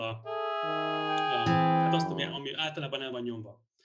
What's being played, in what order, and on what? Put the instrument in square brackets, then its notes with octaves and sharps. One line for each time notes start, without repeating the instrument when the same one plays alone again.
[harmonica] G#4 [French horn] A4 [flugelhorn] E5
[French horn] D#3
[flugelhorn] G5
[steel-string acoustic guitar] E3 [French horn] C4 [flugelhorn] G5
[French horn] F#2